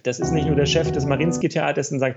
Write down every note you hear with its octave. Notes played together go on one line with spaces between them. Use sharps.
E1 D2 C3 E3 F#4
G1 G2 D3 F#4
D4
B3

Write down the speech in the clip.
Das ist nicht nur der Chef des Marinsky-Theaters in St.